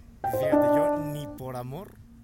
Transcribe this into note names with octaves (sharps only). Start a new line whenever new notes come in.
G5
C5
D#5
D4